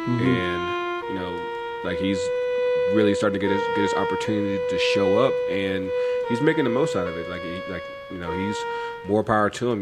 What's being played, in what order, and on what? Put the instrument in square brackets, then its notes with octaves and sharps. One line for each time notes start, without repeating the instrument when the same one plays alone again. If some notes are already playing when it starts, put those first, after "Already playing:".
Already playing: [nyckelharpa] E4
F4
A#4
B4
A#4
B4
B4
A#4
B4
C#5
A#4